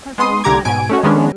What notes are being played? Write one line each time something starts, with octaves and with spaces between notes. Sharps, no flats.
G#3 B3 C6 D#6
C2 D3 G4 A#5 D6 G#6
G#2 B2 G#5 D7
A3 C#4 F#4
D#3 F3 G#3 B3 C#4 D4